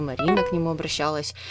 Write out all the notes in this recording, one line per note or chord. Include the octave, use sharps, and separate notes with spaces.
E5
F#4
B4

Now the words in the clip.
Марина к нему обращалась.